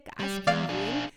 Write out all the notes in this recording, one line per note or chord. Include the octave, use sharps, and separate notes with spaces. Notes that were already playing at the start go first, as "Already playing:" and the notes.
G3
E2 D5 F5
D4 G#4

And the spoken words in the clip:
Gas geben wollen,